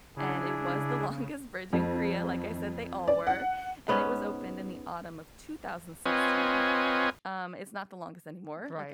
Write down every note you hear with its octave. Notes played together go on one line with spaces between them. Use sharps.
C#3 D4 E4 G#4
F2
D5
F#5
G#2 B3 C#4
C4 F4 B4 C#5 D#5 G#5